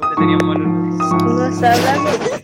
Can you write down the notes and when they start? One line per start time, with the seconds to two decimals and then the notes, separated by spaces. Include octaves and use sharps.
0.02 D#6
0.17 G#2 F3 C#6
0.64 G#2 F3
1.00 D#6
1.11 G#2 F3 C#6
1.57 G#2 F3
1.97 C#6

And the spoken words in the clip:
que le tenía un mal olor. No está hablando.